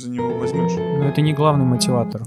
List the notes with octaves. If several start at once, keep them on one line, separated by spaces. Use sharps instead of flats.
A#4
C3 A4
A4
F3 A#4
C3 A4
C3 G#4
C3
F2
G#3